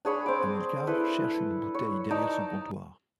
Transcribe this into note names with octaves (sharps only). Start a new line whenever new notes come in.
D4 G#4 C#5 B5
C4 D6
E4 A4 B4
C#5
D#4 D5 A5 A#5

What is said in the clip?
Amilcar cherche une bouteille derrière son comptoir.